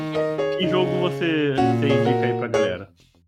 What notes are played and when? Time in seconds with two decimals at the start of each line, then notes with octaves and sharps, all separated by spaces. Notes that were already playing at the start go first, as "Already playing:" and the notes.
Already playing: D#3
0.15 A#4 D#5
0.38 G#4 C#5
0.62 C#3 D#4
0.86 D#4
1.58 A#2 C#4 F#4
1.90 G#4 C#5
2.05 F#4 A#4
2.54 G#4 C#5